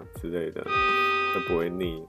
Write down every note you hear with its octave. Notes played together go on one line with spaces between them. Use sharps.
G4 D#6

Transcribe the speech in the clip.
之类的，都不会腻。